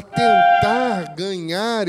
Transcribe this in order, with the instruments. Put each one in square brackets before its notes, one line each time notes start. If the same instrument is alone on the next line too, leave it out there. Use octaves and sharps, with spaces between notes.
[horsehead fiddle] F5 G5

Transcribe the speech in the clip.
tentar ganhar